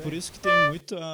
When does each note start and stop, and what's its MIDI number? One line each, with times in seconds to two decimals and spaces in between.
0.45 0.68 74